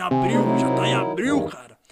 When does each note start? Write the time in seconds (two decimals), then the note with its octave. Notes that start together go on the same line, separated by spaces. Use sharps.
0.11 C3 G#5
0.31 G#3 A3 D4 D#4
0.43 F#3 D#4 E4
0.69 A#4
1.22 E2 G2 D#3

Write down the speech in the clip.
abril, já tá em abril, cara.